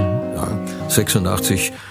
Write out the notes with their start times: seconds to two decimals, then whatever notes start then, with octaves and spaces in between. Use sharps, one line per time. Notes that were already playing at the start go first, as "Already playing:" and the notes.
Already playing: F#3 D#4 F#4
0.22 C4
0.50 F#3
0.80 D#3
1.08 D#3
1.37 C4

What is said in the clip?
Mhm. Ja, 86